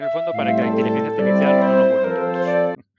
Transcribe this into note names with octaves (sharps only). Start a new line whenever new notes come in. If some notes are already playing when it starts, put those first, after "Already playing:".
Already playing: E5
A2 G3 C4 F5
E5
A4
A4
G3 C4 E4 D5
C5
F3 C4 F4 A4 A#4
C5
C5
D5